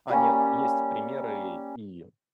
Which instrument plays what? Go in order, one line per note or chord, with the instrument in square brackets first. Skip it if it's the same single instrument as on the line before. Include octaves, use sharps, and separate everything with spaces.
[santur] G3 A#3 C#4